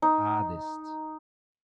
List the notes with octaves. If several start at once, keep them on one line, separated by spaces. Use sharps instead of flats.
D#4